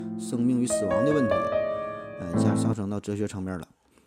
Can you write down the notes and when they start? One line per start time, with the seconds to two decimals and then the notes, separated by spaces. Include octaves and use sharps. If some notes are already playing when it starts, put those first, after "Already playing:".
Already playing: A2 F3
0.70 D#5
0.91 C#5
1.11 C#5
1.31 D5
1.52 D#5
2.33 A2 E3 A3 C4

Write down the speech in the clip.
生命与死亡的问题，嗯，一下上升到哲学层面了。